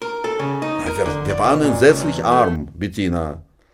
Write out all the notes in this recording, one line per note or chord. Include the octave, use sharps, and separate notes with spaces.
A#4
A4
C#3
D#4
A#4
D3
D5
B2
A#2
C#2
E2
A3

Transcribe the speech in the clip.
Nein, wir, wir waren entsetzlich arm, Bettina.